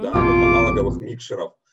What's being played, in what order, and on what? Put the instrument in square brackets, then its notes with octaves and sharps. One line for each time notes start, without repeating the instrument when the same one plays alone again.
[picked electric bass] A1 F2 B2 [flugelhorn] F4 [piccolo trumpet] D6